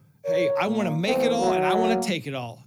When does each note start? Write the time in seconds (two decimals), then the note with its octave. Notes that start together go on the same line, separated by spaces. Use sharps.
0.25 A#4 C#5
0.67 A#2 A#3
1.08 E3 A3 B3 C4
1.40 F#3
1.74 A3 A#3